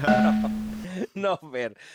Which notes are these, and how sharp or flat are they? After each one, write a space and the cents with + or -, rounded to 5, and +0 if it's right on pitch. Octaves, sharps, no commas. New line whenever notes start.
A3 -40 D#5 +0